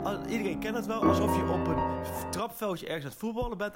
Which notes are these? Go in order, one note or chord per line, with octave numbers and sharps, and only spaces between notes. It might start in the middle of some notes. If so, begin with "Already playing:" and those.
Already playing: C#2 C#3 E3 G3
F2 E3 G3 C#6
A#5
A5
A#5
A5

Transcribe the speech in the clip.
iedereen kent het wel, alsof je op een trapveldje ergens aan het voetballen bent...